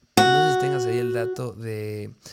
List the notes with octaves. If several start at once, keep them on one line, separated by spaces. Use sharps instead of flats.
F#4